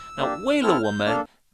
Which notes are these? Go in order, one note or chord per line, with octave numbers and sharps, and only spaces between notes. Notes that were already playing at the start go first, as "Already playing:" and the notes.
Already playing: E6
A#3 D4 G4
C4 E4 A4 F6
G6
A#3 D4 A4 F6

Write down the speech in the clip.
那为了我们